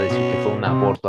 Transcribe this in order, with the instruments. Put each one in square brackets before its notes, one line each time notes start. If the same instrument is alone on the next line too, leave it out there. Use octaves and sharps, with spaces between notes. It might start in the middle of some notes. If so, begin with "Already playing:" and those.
Already playing: [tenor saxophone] C#4
[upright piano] B2 B3
[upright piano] C3 C4 [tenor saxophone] D#4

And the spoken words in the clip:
decir que fue un aborto